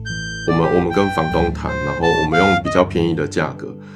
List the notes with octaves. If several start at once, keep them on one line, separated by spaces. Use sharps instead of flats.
G6
D5
G4
G5
C5
A5
F5
D#5